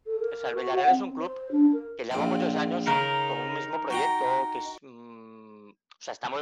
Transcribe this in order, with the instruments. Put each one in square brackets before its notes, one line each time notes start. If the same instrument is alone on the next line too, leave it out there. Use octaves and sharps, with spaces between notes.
[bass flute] A4
A#4
F#4
F#5
C4
C5
D4
A#4
[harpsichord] A#1 C4
[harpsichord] C#3 [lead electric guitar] D#4 A#4
[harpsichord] F#4 G5 A#5